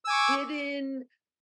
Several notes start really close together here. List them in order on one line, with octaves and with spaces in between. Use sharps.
E6 G#5 D6 C#6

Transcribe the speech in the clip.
hidden